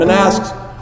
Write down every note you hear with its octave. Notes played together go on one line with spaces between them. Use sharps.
G3 A3 D4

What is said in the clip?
and asks,